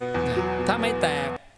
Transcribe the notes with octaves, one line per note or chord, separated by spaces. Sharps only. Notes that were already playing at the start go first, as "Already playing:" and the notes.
Already playing: B2 B3
E2
F#3
B2
B3
E2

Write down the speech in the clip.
ถ้าไม่แตก